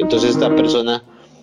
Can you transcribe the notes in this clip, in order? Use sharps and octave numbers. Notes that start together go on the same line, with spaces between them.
D#4
C4
D#3
D#4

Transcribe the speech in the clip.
Entonces estas personas